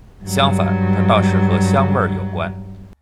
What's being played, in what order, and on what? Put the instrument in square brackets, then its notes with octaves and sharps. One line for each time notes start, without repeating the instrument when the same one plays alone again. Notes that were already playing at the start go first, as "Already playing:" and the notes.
[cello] G2 F#3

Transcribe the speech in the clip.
相反，它倒是和香味儿有关。